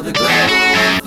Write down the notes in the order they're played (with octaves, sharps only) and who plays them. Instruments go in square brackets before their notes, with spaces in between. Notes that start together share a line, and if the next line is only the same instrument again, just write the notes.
[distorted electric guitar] D5
E2
F#4
F#2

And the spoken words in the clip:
the glow of